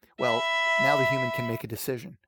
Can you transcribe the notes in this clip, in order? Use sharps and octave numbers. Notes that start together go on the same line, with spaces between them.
E5 B5